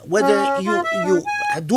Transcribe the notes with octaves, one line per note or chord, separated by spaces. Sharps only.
C#4
F4
E5
D4
G#5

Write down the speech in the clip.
whether you you do